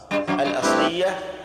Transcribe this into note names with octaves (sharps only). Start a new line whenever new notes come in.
G2 G3
F#2 F#3
G2 G3
G2 G3 A3 C4 E4 G4 B4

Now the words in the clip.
الأصلية